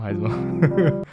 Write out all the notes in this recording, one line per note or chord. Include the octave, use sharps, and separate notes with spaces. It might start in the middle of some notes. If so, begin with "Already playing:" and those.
F3
C2
F3
G3